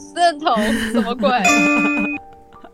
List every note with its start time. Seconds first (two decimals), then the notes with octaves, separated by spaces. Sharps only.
1.45 D4 D5 F5 D#7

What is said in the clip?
认同，什么鬼？